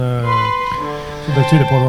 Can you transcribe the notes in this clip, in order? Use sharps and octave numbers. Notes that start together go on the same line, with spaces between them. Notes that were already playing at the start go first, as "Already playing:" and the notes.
B4 B5 C6
D3
C5 G5 A5